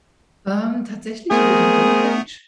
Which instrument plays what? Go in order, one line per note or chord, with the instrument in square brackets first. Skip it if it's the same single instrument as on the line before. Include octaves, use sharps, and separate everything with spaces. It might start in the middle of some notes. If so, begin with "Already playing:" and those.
[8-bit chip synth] A3 B3 [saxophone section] C4 G#4 A#4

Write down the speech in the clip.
Ähm, tatsächlich über die Homepage.